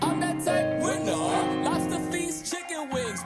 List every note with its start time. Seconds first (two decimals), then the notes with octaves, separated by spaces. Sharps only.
0.02 E1 F2 C#3 D#4 G4
0.47 G#2 C3 D#3 C#5 D#5
1.28 F2 F#3 C4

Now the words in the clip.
I'm that type winner. Lobster feast, chicken wings.